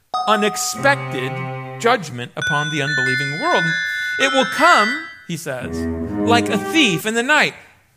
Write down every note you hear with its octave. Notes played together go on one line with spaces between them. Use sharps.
F#5 D#6
C3
F#6
A6
C7
F#6
G#6
E6
G6
B6
G6
E2
G#2
G4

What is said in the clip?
unexpected judgment upon the unbelieving world. It will come, he says, like a thief in the night,